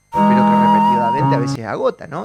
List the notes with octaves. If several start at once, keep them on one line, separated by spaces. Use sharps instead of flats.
E3 G#3 A#5
C#3